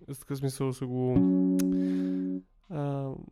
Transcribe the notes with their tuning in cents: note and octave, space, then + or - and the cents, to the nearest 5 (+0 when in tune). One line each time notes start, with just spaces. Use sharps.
F#3 +0 C#4 +15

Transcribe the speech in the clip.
В такъв смисъл са го а,